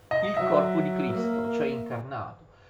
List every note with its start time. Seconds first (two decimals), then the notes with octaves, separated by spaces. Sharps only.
0.11 D#5
0.37 F#3 E5
1.13 A#3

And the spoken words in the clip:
il corpo di Cristo, cioè incarnato.